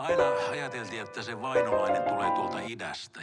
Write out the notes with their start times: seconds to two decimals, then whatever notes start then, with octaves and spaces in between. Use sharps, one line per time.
0.09 C5
0.18 B4 D5
1.55 B4 D5
1.72 C5 D#5
1.89 D5 F5
2.06 F5 G#5
2.23 G5 B5